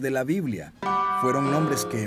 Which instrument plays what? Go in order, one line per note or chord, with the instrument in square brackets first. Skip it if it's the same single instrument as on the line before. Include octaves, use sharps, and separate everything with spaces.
[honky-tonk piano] G3 F#5 [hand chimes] B5 D6
[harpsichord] F2 G#2